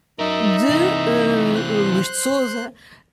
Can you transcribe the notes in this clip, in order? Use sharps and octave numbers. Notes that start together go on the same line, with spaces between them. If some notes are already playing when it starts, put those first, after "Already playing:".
F#3 D#4 A#4 E5
C3 E3
C5 C6 F#6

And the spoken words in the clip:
de uh, Luís de Souza